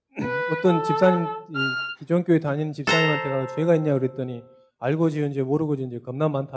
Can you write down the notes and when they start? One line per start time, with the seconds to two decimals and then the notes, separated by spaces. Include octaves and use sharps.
0.23 B4
0.67 A4
1.56 F6
2.87 A4 C5 A#5